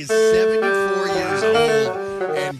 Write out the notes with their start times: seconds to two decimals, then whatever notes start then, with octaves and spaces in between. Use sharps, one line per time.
0.10 A3
0.62 G3
1.08 G3
1.15 F#3
1.29 G3
1.42 A3
1.55 A#3
1.68 A3
1.85 F#3
1.95 G3
2.20 F#3
2.28 D#3
2.36 F#3